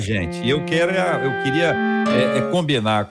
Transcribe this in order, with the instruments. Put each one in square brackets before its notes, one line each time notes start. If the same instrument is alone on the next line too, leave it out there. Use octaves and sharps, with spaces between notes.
[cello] F3
[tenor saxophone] G4
[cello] A3
[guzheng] C#3 G#3 [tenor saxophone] D5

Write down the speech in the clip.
gente. Eu quero, eu queria é, é, combinar